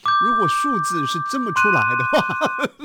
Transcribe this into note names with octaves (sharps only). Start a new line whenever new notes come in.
D6 G6
C6 F#6 D#7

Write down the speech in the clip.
如果数字是这么出来的话，